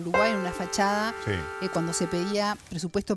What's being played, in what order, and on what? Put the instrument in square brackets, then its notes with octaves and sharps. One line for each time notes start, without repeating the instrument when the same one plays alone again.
[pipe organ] G4 A4 F6 [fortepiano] C5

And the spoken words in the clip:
Uruguay, en una fachada, eh, cuando se pedía presupuesto